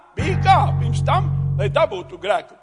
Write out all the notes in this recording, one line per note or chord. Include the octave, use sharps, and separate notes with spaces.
F#1 F#2 B2 D#3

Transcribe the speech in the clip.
bija kā? Pirms tam, lai dabūtu grēku